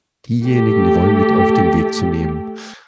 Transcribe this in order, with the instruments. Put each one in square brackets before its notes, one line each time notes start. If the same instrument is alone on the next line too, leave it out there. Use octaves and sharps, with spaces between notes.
[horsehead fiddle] A3 [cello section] G4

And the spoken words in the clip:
diejenigen, die wollen, mit auf den Weg zu nehmen.